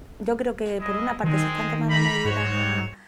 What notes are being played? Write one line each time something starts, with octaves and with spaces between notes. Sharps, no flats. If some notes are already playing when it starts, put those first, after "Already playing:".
G#3 E4 D#5
D#3 G#3 C4
G3 A#5 B5
G#2 F#4 C5 C#5